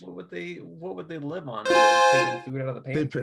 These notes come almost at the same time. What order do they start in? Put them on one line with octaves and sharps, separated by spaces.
C5 F4 G#5